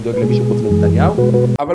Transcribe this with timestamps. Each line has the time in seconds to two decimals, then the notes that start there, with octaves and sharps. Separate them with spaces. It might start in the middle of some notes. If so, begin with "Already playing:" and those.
0.13 B4
0.22 B2 G#3 G#4
0.70 F#2 E3 G#3
1.18 B2 G#3 F#4 B4
1.34 F#4 B4